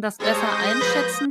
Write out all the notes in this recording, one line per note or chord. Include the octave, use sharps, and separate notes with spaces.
G#3 G4 A4 C5 C#5 D#6 G6 A#6
F3 A#3 B4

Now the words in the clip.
das besser einschätzen